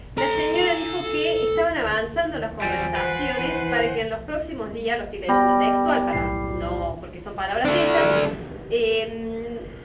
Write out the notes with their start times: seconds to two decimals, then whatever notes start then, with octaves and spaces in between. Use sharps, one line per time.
0.17 A4 A#5
2.62 F3 G3 C4 G#5 A6 D7
2.96 B4 C5 F#5
3.39 E3 D#7
5.29 G3 B3 A#6
6.13 B1 A2 C7
7.65 A3 D4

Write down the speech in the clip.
la señora dijo que estaban avanzando las conversaciones para que en los próximos días, lo estoy leyendo textual, para no, porque son palabras de ella, em,